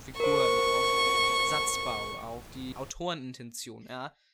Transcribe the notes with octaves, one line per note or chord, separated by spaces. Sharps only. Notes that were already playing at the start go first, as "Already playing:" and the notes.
A#4 C5 C#6